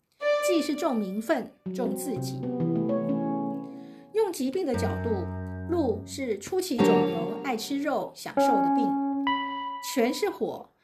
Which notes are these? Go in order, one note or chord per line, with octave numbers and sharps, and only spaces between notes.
D5
F#3
C4
C3
B3
E3
A3
C#5
C#4
F#2
D3 F#3 A#3 D4 G4 C#5
C#4
B5